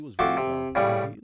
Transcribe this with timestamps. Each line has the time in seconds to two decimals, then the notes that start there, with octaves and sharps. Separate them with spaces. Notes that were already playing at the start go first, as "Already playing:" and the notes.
0.19 F2 F#4 E5 C6 D6
0.37 C3
0.75 A2 C#3 G3